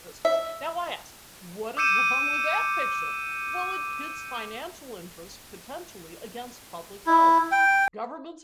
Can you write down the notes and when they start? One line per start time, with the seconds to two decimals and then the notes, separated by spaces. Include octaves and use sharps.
0.25 E5
1.77 D6 E6 G6 C#7 D#7 E7
7.07 E4
7.52 G5